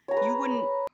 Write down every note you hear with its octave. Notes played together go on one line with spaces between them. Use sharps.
G#4 B4 C#5 A#5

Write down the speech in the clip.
you wouldn't